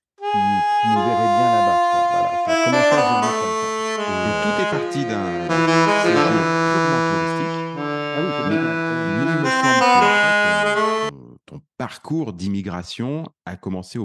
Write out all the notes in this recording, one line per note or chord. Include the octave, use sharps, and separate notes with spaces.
G#4
F4
E4
D4
C4
B3
A3
G#3
F3
E3
E3
G#3
F3
D3
E3
D3
E3
E3
C4
C4
B3
G#3
G#3
A3